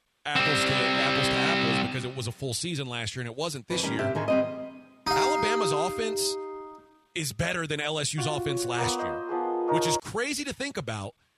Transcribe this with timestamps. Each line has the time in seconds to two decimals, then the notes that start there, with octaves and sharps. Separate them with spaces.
0.36 G3 C4
3.70 F2 E3
3.83 D#3 G3 C#4
3.99 C3 G4 E5
4.15 D3 D#3 G#4
4.28 G3 C4 D#5
5.07 D#4 G4 F5
8.18 F4 F#4
8.49 C#5
8.77 A#3 B3 B5
8.99 C5 D#5 C6
9.29 F3 B3 G#4
9.68 D#4 A#4 C#5 D#5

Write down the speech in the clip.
apples to apples to apples because it was a full season last year and it wasn't this year. Alabama's offense is better than LSU's offense last year, which is crazy to think about,